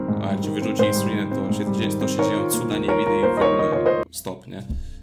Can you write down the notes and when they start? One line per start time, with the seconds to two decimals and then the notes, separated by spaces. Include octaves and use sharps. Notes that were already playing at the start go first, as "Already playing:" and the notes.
Already playing: D#3 G3 C4 A#4
0.08 G#2
0.26 G3
0.44 D#3
0.62 C4
0.79 G#2 C5
0.96 G3
1.14 D#3
1.31 C4
1.49 G#2
1.67 G3
1.83 D#3
2.01 C4
2.18 D#3 A#4 C#5
2.37 F4
2.53 A#3
2.71 D#3
2.88 D#3 A#4 C#5
3.06 F4 A#4
3.23 A#3 C5
3.37 D#5
3.41 D#3 A#4 C#5
3.59 D#3 D#5
3.72 F4 C#5
3.86 C5 D#5